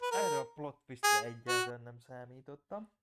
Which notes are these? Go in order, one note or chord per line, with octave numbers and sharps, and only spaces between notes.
B4
A#4
G#4
F#4